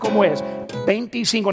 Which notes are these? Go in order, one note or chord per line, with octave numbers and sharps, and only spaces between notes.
F#2 C#3 G#3 C4 E4 F#4
G#2 B4